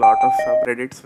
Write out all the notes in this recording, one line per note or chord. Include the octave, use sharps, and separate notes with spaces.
G5
G5
D#5